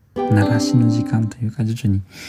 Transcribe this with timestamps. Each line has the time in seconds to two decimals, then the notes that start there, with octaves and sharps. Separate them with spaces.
0.16 B3 G4 G5
0.42 C4 D4